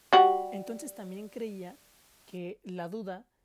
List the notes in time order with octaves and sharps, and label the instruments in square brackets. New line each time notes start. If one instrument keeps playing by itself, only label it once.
[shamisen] G3 F#4